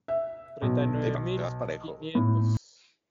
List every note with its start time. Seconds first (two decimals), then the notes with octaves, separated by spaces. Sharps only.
0.08 E5
0.62 B1
2.15 A2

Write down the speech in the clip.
Sí, para 39 que mil te das parejo, güey. 500.